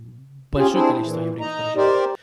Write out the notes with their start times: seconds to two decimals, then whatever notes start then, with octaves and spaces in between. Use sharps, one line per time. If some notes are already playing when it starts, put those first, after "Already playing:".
0.56 C#4 F4 G4 G#4
0.74 C4 D4 E4 G#4 C5
1.01 A#2 E3
1.40 D#4 D#5 A#5
1.76 G4 A#4 C5 D5